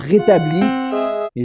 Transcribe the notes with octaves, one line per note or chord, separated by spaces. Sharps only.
F4 F#5
C4
G#3 G#4 E5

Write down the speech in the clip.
rétabli? Et